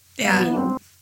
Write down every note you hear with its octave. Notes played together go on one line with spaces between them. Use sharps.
B3
D4
C4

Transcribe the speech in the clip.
I yeah. mean,